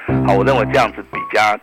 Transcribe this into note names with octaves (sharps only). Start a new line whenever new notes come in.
C2
C#6